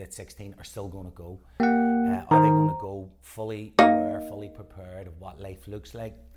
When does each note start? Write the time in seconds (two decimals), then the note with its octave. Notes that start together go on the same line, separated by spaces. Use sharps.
1.60 A#3 G4 F#5
2.31 D#3 C5 A#5
3.79 A#3 D#4